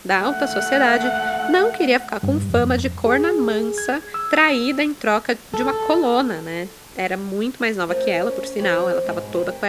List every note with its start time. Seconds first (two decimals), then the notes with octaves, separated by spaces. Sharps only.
0.20 A3 F#5
2.23 G2
2.50 F2
3.06 G#4
3.78 G#6
4.14 E6
5.54 A4
7.88 A3 C4 F4 A#4
8.28 C#4
8.58 F3 C4 G4 B4 C#5 D5
9.05 G#2 B2 G#3
9.33 C3 F3 B3
9.46 G4 A#4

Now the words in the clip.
da alta sociedade, não queria ficar com fama de corna mansa, traída em troca de uma colona, né? Era muito mais nova que ela, por sinal, ela estava toda com o